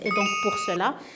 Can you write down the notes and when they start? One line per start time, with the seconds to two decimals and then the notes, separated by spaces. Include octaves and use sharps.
0.06 C#7
0.11 D#6
0.16 D#7
0.21 E7
0.26 F7